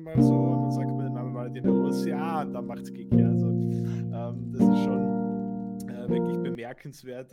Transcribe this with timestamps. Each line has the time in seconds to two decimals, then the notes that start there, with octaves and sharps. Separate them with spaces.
0.15 C3 A#3 D4
1.64 G3 C4 F4 A#4
3.12 A#2 F3 A#3
4.60 G3 A#3 D4 A#4
6.08 F3 A#3 F4 A#4